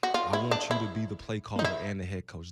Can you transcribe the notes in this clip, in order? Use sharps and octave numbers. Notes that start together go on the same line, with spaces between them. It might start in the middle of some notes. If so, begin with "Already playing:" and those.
F#4
F4
E4
D4
E4
D#4
E4